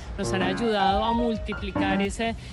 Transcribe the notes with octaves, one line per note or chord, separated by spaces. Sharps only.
A#2
C#2
F5
G5
A#5
D#5
F6
G2
G3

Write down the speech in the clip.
nos han ayudado a multiplicar ese,